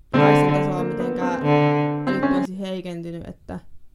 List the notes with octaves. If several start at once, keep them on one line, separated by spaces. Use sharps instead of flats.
D3 C4
A#3
B3
C4
D3
C4
C#4